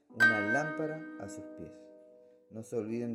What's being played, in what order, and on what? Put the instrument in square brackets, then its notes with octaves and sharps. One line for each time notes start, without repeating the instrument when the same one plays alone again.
[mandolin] D#4 G6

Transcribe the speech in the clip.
una lámpara a sus pies. No se olviden